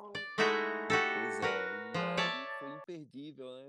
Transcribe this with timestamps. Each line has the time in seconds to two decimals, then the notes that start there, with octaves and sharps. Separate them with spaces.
0.15 D5
0.38 G#3 A3 D#4 E4 F#4 E5
0.90 F#4 G4 A4
1.42 F#4 A#4 B4
1.94 F3 G#3
2.17 C#5 D5 E5 A5